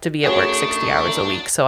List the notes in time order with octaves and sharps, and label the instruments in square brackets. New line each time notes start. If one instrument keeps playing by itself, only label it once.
[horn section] F#2 A3 D#4 [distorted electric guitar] D4 [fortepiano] F#4 G#4 C#5